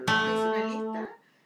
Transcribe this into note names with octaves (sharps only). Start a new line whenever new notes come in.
A3